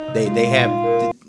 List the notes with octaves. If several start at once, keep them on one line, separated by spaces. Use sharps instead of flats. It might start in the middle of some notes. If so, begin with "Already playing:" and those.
Already playing: D#4
C3
G#3 F4
A#2
D#4
A#4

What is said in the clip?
They they have.